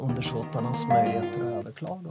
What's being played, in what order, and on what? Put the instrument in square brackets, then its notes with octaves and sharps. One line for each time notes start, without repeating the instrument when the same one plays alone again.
[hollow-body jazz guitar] D#2
D#3
D#3
A#3
A#3
[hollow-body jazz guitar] G2 [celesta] F5
[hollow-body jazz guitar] F4
F4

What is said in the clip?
undersåtarnas möjligheter att överklaga